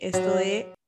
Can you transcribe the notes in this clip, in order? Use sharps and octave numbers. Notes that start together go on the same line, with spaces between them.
F#3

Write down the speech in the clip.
esto de